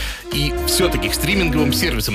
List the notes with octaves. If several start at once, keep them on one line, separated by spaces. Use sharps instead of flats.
F4
D#4
C#4
B3
D#4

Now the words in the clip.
И все-таки к стриминговым сервисам.